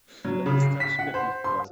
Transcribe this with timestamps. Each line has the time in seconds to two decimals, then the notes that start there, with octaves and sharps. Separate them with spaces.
0.25 F#3
0.46 C#3
0.62 C7
0.80 B6
0.99 F#5
1.14 C5
1.44 C6